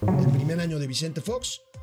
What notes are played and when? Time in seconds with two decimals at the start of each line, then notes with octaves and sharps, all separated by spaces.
0.02 G#2
0.08 F#3
0.13 C#3